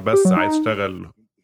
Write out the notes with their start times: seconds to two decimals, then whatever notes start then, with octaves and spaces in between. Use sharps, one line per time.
0.13 G4
0.25 F#3
0.37 D#4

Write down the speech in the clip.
بس عايز تشتغل